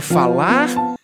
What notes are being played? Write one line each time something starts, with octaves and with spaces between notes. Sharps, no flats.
F3 F4 F5
B3
A5